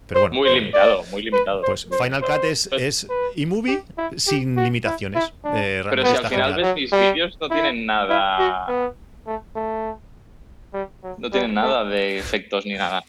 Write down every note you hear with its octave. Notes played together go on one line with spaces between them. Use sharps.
C5
C5
D5
B4
C5
C5
C5
B4
G4
E4
G4
F#4
E4
E4
D4
B3
G3
F#3
G3
E4
E4
F#4
B3
A3
A3
G3
F#3
G3
A3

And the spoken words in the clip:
Pero bueno. Muy eh, limitado, muy limitado. Pues Muy Final limitado. Cut es, Pues- es iMovie sin limitaciones. Eh, Pero si al final genial. ves mis vídeos, no tienen nada. No tienen nada de efectos ni nada.